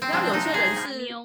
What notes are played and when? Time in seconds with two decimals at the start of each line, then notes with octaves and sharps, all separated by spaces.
0.02 C4
0.13 C3 F3 G#3 D4
0.33 D#4
0.54 G#4